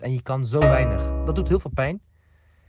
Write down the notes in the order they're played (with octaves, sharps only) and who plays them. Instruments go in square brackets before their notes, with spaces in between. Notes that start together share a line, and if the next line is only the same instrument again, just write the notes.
[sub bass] C2 [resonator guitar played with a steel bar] C#3 E3 D#5